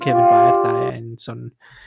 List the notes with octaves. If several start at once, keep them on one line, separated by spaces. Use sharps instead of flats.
F4
G4
D5
F5